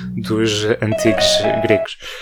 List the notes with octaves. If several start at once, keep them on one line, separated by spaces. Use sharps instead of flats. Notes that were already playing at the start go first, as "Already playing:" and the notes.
Already playing: B1 F#3
E5
D#5
C#5 E5
D#5 F#5
E5 G#5
E5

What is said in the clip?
dos antigos gregos.